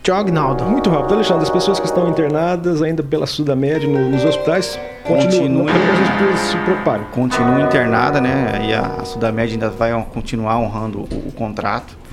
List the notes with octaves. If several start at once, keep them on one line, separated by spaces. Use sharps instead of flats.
C2 G2 D#3 C#4 D#4 F#4
A#4
G4
D4
C5
A#3
B3
D4
G3
C2 G2 F3 G#3
F#2 D#3 B3 C#6